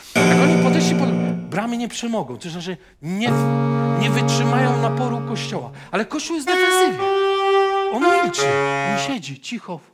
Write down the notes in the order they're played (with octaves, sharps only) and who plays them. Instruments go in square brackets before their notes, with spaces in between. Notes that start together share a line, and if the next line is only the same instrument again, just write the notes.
[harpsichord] A#1 D#2 B2 D3
[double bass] C#3 A#3
[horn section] F#4
G4
F4
C#3